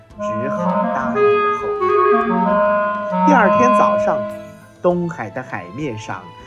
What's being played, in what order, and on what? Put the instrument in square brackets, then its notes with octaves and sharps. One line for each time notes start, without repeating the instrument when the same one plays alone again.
[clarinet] G#3
F3
F#3
G#3
A#3
G#4
F#4
G#4
F#4
G#4
A#3
F#3
G#3
F#3
G#3